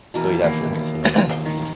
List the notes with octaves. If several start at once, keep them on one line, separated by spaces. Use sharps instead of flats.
B2 E3 A#3
D#2 A#3 E4
C6
D#3